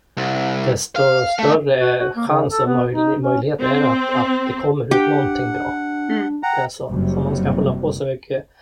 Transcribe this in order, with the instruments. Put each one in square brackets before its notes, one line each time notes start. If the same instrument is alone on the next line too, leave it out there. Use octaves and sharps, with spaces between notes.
[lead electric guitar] C2
F5
B1 A3
[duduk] F#4
F#4
A#3
C#3
A4
B3
D#4
C#4
[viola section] C4
[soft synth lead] D4 [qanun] G4 [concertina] F#5
[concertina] F#5 A#5 [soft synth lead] G5
[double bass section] F#1 C3 F#3 G3